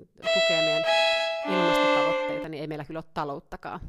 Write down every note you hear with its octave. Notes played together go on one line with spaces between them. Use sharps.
E5
E5 G#5
D4 C5